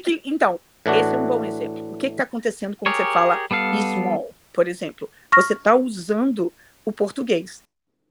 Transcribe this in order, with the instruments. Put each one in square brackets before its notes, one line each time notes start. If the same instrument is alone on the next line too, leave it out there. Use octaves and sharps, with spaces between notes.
[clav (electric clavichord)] A2 E3 D4 F#4
[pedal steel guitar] G4 G#4 A#4 C#5
G3 B3 A4 F5
[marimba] C#6 F6 A#6